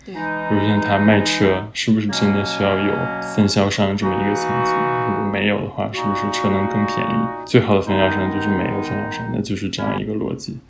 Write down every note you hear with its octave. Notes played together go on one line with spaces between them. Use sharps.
E3 G#3 D#4
B2 F#3 A#3 C#4
E3 A#3 D#4 F#4
A#2 A#3 D#4 F#4
D#3 G#3 B3 D#4
E3 A#3 C#4 E4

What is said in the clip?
对，比如像他卖车，是不是真的需要有分销商这么一个层级？如果没有的话，是不是车能更便宜？最好的分销商就是没有分销商，那就是这样一个逻辑。